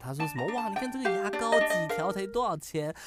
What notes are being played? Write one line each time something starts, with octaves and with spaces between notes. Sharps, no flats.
D4 A5
A#5
D4
A5
D4 G5
G4 F5
D4 D5
D#5
D4
D#5
A#4 F5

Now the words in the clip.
他说什么？哇，你看这个牙膏几条才多少钱？